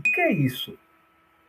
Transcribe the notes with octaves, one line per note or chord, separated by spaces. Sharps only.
D#7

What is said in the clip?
O que é isso?